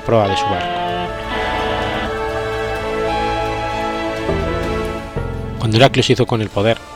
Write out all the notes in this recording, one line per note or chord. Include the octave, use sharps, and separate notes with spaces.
C#5 G#5
F3
G#2 B3
E5
G5 G#5
G#5
E1 E2 G4 D5 E5
F4 B4 C#5
F1 C2 A2 A#4